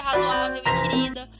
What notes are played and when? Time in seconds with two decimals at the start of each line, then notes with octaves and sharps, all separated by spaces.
0.13 E3 D4 F#4 B4 D5
0.31 C4
0.66 F1 E3 C5 A#5 A#6 B6
0.93 C4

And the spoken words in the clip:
razoável e querida.